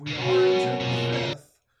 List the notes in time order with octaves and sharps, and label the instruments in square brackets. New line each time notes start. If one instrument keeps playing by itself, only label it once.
[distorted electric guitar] C#3
[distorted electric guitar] B2 [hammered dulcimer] F#3 C#4 F#4 A#4
[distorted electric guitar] B2 [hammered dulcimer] F3 A#3 F4 G#4
[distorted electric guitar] C#3